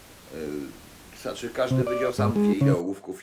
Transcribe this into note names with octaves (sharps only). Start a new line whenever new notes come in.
C3
D5
G#2
G#3
C#3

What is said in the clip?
Yy, Znaczy, każdy wydział sam wie, ile ołówków,